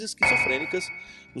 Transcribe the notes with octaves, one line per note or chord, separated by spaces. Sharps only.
C#7 D#7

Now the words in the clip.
esquizofrênicas no